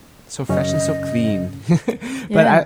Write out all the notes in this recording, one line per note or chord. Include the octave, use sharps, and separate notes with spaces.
F#2 C#3 C#4 D#5